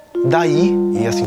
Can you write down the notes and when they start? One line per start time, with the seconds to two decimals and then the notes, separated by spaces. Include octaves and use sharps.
0.15 F4
0.55 G3
0.95 F5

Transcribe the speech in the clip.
daí, e assim,